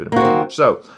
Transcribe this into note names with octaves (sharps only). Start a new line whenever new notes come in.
D#3 A#3 C4 F#4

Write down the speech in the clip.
an advantage. So